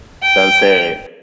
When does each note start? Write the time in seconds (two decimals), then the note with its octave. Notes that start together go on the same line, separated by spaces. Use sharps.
0.24 G5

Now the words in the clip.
Entonces...